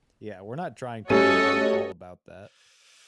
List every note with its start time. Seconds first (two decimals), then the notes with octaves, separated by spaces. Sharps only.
1.10 G3 A3 C#4 F#4 A4 C#5 D#5 D#7